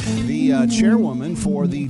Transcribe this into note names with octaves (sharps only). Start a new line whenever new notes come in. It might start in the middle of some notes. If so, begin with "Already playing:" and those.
A3
A#3
C4
A#3
A3
G3
F3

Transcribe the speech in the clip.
The uh, chairwoman for the